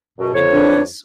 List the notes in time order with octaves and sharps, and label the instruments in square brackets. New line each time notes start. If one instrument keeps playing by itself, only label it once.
[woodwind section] C#2 F#2 B2
F2 C#5
[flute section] D4 B4